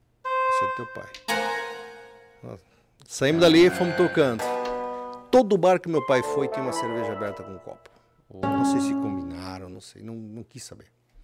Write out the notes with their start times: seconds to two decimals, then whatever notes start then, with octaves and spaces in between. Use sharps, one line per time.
0.25 C5
1.28 A#4 C5 F#5 G#5 A#5
3.28 C#3
3.69 A#2 F3 F#3 F5 G5 F#6
4.39 B2 G3 B3
5.93 C6
6.10 A5
6.22 D2
6.51 A3
6.64 E3
6.75 B5
6.88 A#2
7.10 E5
8.43 C#4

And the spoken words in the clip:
Isso é do teu pai. Ó, Saímos dali e fomos tocando. Todo bar que meu pai foi tinha uma cerveja aberta com um copo. Não sei se combinaram, não sei, não, não quis saber.